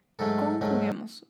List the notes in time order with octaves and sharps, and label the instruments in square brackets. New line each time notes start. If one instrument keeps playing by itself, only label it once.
[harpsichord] G#2 F#3 A3 C#4 A4
G#2 F#3 A3 C#4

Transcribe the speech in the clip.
conjuguemos